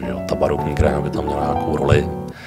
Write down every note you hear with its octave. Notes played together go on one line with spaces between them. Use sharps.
F#2 D5
E5
F#3 E5
F#5
D2 A5
F#3 G5
A2 F#5
A5
F#5
B3 G5
G5
D2
F#3